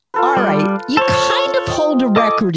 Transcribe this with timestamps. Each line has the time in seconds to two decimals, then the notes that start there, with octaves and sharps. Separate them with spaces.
0.14 F4 A4 B4
0.37 G3
0.97 A4 C5 C#5
1.68 D#5 G5
2.16 A4 D#5 G#5 D6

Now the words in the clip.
All right. You kind of hold a record